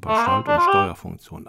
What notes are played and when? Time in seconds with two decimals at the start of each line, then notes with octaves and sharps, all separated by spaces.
0.08 A3
0.17 A#3
0.27 C4
0.48 D4
0.57 F4
0.68 G4